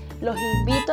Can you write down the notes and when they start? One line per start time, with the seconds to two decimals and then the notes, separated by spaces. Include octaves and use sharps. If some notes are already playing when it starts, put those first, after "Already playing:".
0.36 A#5
0.53 A#1
0.71 G#4 A5 B5